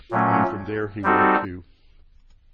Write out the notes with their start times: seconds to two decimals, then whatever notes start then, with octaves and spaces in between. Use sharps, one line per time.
0.11 A#2 F#3 A3 C#4
1.04 G3 C4 D#4 F#4 A4